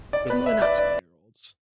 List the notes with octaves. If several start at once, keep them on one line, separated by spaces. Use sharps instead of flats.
D5
B4
E5
D5
D5